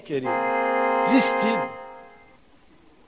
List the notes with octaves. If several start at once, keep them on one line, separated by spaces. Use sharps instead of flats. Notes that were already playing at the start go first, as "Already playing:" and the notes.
A#3 C4 G#4 C6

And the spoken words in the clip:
querido, vestido?